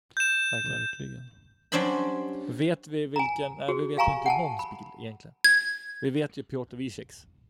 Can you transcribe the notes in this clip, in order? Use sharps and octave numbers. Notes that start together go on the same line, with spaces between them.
G6 E7
F#3 G3 C#4 D4 C5 B5
G#5 A#5
F#4 G#4
G4 F5 G#5 A#5 C#6
F#5 G#5 A5
B5
G#6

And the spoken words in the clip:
Verkligen. Verkligen. Vet vi vilken, nej, vi vet ju inte någons bil egentligen. Vi vet ju Piotr Wiesieks.